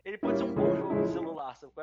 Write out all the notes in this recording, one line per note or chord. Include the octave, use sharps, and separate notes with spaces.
A#2 G3 A#3 C#4 E4
C#3 F3 G#3 C#4 E4
C#3 F3 G#3 C#4 E4